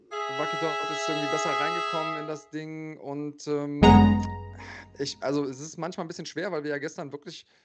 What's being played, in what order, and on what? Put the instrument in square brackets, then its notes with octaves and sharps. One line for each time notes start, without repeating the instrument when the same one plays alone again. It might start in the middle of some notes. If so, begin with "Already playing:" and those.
[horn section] G#4 E5
[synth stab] G1 F#2 G#3 B3 A#5